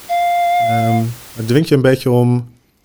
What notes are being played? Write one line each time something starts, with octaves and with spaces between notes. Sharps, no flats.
F5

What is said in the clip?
Um, het dwingt je een beetje om